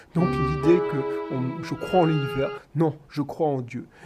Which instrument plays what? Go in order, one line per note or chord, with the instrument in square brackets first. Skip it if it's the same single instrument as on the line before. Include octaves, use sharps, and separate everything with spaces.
[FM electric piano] C#2 B2 [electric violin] G4
[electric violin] E4 [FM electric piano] G#4 D5 F#6
[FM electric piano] E3
[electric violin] G#4 F6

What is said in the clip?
Donc l'idée que je crois en l'univers, non, je crois en Dieu.